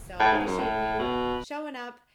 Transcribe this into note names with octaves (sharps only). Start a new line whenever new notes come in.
A2
G#2
F#2
A2
B2